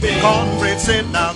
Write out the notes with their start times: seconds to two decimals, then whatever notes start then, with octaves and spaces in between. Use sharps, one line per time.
0.11 D3 E3 C#4 F#4 D5 G5 G#5
0.52 A4
0.83 D#2 C#3 A#3 C4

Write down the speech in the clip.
Cornbread said, now